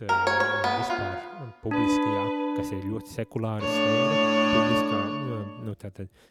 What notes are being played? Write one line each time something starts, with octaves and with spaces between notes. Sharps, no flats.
A#4
C#5
C#5
B3
F4
D4 B4
A2 D4 C#5